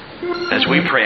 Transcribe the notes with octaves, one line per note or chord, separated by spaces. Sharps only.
F4
F6
C4
F3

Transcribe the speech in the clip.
As we pray